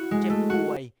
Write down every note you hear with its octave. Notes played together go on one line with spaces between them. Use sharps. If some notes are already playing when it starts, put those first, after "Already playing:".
Already playing: E4 F#4
G#3
A3
F#4